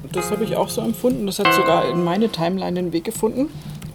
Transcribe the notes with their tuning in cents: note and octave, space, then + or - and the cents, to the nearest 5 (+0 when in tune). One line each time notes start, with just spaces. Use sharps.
F3 +0 G#4 +0
E3 +0 C5 +15 F#5 +0